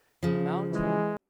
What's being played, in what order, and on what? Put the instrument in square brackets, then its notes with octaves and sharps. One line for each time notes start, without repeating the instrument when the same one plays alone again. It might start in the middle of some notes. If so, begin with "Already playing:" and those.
[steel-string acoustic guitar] C#3 F3
[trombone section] E3 G#3